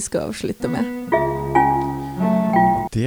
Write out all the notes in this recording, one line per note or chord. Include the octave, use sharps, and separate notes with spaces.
B3
C#2 F4 G#4 E5
C#4 F4 G#5
F#3 A3
B1 F4 G5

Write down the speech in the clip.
skal avslutte med? Ja, Det